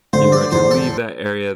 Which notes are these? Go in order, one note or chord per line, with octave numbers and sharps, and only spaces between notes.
D3 C5
D5
E2 C5
A4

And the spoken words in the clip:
You're going to leave that area.